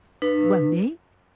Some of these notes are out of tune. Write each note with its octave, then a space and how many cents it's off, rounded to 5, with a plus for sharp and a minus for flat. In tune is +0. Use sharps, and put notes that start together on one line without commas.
D4 +45 B4 +0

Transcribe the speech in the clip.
Hoàng đế,